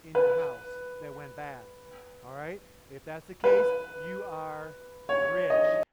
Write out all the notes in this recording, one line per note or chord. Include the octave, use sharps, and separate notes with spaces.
B4
B4
C#5
D#5